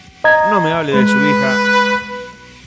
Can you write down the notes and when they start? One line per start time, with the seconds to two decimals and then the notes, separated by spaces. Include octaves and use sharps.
0.24 D#5 A#5 G#6
0.94 G#3 B4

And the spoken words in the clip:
no me hable de su hija.